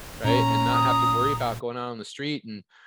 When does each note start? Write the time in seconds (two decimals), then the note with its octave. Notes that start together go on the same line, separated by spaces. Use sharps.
0.24 A#2 C#4 A#5
0.74 D#6